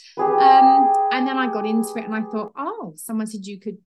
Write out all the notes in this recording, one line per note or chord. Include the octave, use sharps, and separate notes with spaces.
G4 G#4 B4